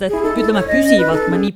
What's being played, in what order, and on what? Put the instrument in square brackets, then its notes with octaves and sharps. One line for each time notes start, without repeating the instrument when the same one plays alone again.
[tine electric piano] E4 [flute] G#4
[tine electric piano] D#4 [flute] A4
[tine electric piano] E4
[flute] A4
C#5
[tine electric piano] C#4 [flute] D#5
[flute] D#5
[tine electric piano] E4 [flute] B4
[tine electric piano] D#4 [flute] A4
[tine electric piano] C#4 [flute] G#4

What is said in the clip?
et ütleme, püsivalt ma nii